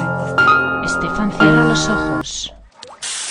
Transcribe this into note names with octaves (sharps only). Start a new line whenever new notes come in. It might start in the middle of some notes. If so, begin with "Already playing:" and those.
Already playing: F1 F2 F6
F6
D#6
D#2 D#3 F6